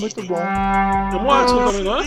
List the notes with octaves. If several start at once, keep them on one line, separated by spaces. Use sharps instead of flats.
G3
B3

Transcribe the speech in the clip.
muito bom. É Mano, Watson também, não é?